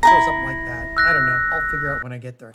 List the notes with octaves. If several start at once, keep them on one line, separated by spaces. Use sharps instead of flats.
E4 G#4 A#5 A#6
E6 F#6 A#6